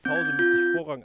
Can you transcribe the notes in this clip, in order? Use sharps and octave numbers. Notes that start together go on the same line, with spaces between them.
C4 G6
G#6
G6
F4 G6